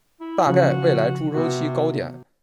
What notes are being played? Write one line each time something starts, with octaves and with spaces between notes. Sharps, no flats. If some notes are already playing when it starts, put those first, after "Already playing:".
E4
C#3 F3 F#4
C3 B3 F#4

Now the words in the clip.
大概未来猪周期高点